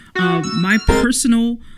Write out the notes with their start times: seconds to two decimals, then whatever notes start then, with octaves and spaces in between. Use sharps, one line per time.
0.15 F#4
0.43 E6
0.70 F6
0.88 G#3 C4 A#4 A6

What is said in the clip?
uh, my personal